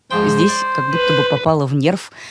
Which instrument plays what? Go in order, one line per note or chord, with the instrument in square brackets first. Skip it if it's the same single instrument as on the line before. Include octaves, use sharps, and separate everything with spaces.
[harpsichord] G#2 F3 G5 [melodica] C5
[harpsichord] D5
[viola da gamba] B4